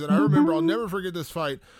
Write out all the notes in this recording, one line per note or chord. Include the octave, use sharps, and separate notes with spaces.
G3
D4
D3
D4
E4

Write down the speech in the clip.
And I remember, I'll never forget this fight.